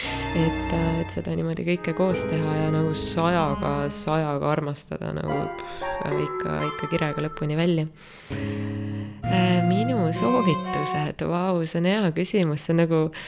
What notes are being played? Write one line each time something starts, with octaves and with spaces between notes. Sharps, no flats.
B1 F#2 D#4 A5 C7
D#4 G#4
C2 G#2 C3 A4 B4 D7
C2 G3 G#3 C6
F4 G4 F5 B5
C#5 G5 A5 A#5
F#4 A4
C6 D6
G#2 C#3
A#2 E3 F3 F5
F#3 C5
F#4